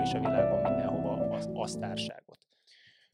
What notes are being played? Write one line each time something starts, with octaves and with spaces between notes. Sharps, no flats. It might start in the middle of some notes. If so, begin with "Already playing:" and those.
Already playing: C2 C3 E3 B3 F#5
C3
E5
C2 D5
D5
B3 E5
E3
A2 D5
F#3
A2